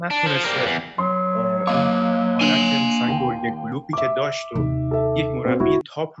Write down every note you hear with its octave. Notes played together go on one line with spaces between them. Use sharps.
D4
F3
G3 A#3
E2
F#3 C6
A#3 C#5 D#5 F5 D6
D3 G#5 C6
D#2 G5
E5 D6
D#2 C3
A4 E5
B2 C4
E1 E4 F#4